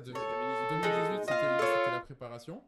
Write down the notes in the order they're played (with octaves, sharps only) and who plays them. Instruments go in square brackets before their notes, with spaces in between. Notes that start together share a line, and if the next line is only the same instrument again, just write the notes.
[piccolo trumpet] A4 [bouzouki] C#5
[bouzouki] G#3 D#4
[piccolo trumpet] F4 [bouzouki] D#5 F5
[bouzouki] A4 C#5